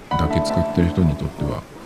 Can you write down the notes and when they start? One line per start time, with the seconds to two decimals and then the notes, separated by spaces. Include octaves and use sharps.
0.11 F#5 B5
0.21 D3 A3
0.30 E5 A5
0.50 D2 E5 A5
0.79 D3 A3
1.08 F#2
1.38 F#3 A3 D4